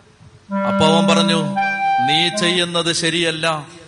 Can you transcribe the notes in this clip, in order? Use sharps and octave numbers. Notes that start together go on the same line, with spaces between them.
G3
G5
G#3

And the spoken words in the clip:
അപ്പൊ അവൻ പറഞ്ഞു നീ ചെയ്യുന്നത് ശരിയല്ല.